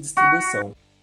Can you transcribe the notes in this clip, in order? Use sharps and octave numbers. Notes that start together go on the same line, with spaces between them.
F#4